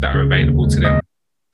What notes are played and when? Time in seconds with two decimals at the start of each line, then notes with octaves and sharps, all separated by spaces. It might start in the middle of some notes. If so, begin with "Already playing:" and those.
Already playing: C#2
0.14 C#3
0.39 D#2
0.63 G#3
0.85 D#5